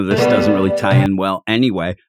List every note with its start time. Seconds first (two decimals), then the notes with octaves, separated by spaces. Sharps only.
0.11 A3
0.18 G3 B3 D5
0.91 C3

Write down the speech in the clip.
of this doesn't really tie in well anyway.